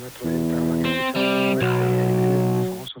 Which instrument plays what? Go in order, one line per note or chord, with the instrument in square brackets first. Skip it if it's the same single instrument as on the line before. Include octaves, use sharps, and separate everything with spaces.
[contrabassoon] E2
[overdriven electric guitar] C4
[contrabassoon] C3 [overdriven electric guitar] G3
[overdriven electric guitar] B1 [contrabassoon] F#3